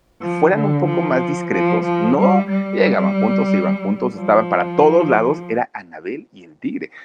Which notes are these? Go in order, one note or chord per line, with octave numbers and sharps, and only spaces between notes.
F3
D3
F3
F3
F3
G3
G3
F3